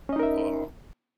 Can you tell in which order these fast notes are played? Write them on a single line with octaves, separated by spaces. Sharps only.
C#4 D#5 D#4 A#4 E5